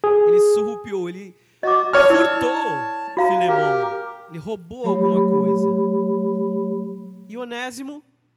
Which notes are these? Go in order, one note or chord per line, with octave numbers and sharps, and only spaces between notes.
G#4
F#4 D#5 D6
C#5 A5 F6
E4 D5 E6
F#4 F5 A#5
G4 A#4 F5
F#3 A3 G4 C#5 B5